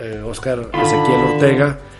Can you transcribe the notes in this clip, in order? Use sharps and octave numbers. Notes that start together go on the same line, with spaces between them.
D3 D#3 F4 B5